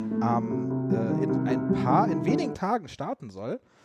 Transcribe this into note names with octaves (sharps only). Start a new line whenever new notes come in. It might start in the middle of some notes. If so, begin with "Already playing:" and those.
Already playing: A2
A3
F#3
C3
C3
G3
D#3
C3
C3
G3
D#3
E4
D3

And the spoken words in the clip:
ähm, äh, in ein paar, in wenigen Tagen starten soll.